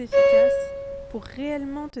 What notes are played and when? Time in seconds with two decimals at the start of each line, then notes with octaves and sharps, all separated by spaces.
0.13 C#5